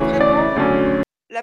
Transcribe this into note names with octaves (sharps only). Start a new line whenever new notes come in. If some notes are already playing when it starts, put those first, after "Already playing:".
Already playing: D2 C#3 E3 C#5
D5
D2 D3 F#3 C#4